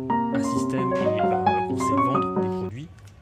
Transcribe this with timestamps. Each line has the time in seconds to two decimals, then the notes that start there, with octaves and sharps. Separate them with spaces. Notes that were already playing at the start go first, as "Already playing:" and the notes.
Already playing: C3
0.10 A#3 A#5
0.33 C#4
0.44 C6
0.55 C3
0.78 F#3 C6
0.91 C#5
1.01 F#3 D#5
1.19 F#3 F5
1.32 F#5
1.46 F#3 G#5
1.69 C3
1.80 C6
1.91 C#4
1.97 C#6
2.14 F#3 D#6
2.36 F#3